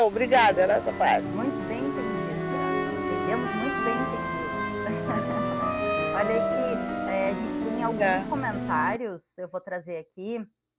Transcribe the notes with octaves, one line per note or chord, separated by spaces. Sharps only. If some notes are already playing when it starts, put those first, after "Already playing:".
G2 F4
G#3
D#3
F#2
G3
D3
A#2 F#4
A3
F#3
C#3 F#4
G3
E3
E3 F#4
C#4
G#3
G2 F#4
G#3
E3
F3 G4
C4
A3
E2 C5
F3
C3
G#2
G#3
E3
B2 D5
B3
F#3
F#2 D#5
G#3
D#3
G3 E5
E4
B3
G3 F5
D#4
B3
F#3
D4
A3
E3
C4
A3
B2
B3
F#3